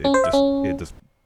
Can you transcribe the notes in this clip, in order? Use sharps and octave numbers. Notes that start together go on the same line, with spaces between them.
C#4
C5
E5
C#4